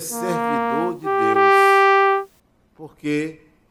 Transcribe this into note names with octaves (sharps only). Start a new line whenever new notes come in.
A#3
G4
G4